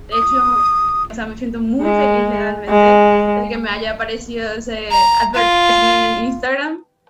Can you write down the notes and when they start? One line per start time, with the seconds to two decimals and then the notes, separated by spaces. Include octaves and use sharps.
0.12 D#6
1.82 G#3
2.69 G#3
4.91 A#5
5.35 F4